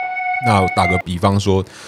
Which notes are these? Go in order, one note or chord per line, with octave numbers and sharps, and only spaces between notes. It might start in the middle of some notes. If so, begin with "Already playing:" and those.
Already playing: F#5
F5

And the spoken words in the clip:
那打个比方说，